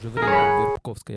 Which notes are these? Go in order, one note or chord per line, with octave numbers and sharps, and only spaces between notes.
A#4
G#4
C#5
B5
F#5